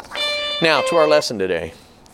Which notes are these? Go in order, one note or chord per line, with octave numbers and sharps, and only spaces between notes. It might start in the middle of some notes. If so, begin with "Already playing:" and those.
D5
C5